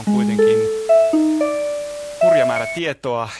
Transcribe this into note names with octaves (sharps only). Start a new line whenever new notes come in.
G#3
A4
E5
D#4
D5
E5
C#7